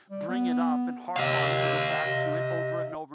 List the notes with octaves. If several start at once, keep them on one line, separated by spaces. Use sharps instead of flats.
G3
B3
C3 D#5 F5
C3